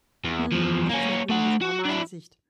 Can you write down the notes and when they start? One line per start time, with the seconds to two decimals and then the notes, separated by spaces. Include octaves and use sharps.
0.25 E2
0.52 E2 F3
0.89 A#3 C#4
1.30 A3 F#5
1.61 F#4
1.85 D4 E4